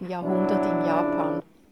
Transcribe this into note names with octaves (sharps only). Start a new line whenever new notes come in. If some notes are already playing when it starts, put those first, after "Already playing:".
B2 F#3 D4 E4
C#3 F3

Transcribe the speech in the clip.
Jahrhundert in Japan,